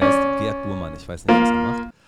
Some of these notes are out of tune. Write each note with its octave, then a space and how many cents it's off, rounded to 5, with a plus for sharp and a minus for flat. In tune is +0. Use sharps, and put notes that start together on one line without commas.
C#4 +0 D5 -20
A#3 +15 F4 +0